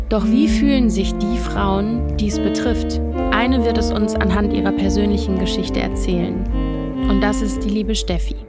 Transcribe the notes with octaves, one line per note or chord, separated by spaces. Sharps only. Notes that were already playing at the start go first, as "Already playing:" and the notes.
G3 A3
F3
F4
D#3
D3
A3 D#4
A#3
C4 F4
A#3 D#4
A3
A#3 D4
A#3
A3 C4
G3 C4
F3 A#3
D#3 C4
C3 C4
G2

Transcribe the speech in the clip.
Doch wie fühlen sich die Frauen, die es betrifft? Eine wird es uns anhand ihrer persönlichen Geschichte erzählen. Und das ist die liebe Steffi.